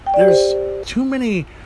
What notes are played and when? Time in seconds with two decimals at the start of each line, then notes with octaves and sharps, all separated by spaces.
0.07 G5
0.14 D5
0.21 G4
0.28 C5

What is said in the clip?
there's too many